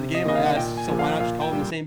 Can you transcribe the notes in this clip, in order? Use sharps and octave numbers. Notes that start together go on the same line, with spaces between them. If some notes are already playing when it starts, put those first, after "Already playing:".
Already playing: C3
D#5
D#3 A#3 D#5
F5
A#2 G5
G#5
F3 A#3
F5
A#2 F5
G5
G3 A#3